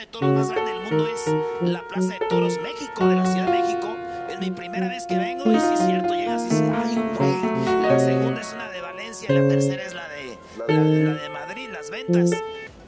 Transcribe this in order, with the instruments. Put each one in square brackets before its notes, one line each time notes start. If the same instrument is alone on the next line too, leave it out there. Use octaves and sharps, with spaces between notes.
[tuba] C#3 [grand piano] F#4
[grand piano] A4
[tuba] D#3 [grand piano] A#4
[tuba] D#3 [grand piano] A#4
[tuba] F3
F#3
[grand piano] A4
[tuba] F3 [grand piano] A#4
[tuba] F#3 [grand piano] F#4
[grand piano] F#4
F4
[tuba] F#3
F#3
[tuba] F#3 [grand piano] F4
[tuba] A3 [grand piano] F4
[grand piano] D#4
F4
[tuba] F#3 [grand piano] F4
[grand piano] F4
A#3
[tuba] D#3 [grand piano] A3
[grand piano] A#3
A3
[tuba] C#3 [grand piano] F#3
[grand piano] A3
[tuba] C3
[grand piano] F#4
D#5
[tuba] C3 [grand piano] C#5
[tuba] C#3 [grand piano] C5
[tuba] D#3 [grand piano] A4
[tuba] F3
[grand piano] A4